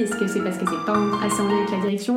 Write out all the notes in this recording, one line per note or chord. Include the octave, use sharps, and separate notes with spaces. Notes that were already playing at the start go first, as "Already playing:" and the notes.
Already playing: E3 A#3 A6
A#3 F6
E4 E6
E4 D6
C2 D6
C6
C2
C6
A3 A#5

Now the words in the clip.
Est-ce que c'est parce que c'est pas assez en lien avec la direction?